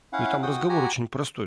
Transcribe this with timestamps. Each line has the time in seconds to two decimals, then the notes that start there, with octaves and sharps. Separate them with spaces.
0.13 C#4 E4 F5 F#5
0.43 F#4 G5 D#6
0.69 F#4 G4 G#5 A#5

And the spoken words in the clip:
и там разговор очень простой.